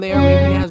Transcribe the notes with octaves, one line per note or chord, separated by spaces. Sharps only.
F2 C#3 C#4